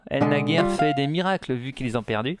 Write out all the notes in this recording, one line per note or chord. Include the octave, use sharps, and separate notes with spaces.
B2 D3 G#3
G3 F4
F5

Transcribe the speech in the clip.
Elle n'a guère fait des miracles, vu qu'ils ont perdu.